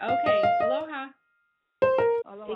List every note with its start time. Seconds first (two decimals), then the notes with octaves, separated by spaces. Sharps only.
0.08 F5
0.26 D#5
0.43 F5
0.60 D#5
1.82 C5
1.98 A#4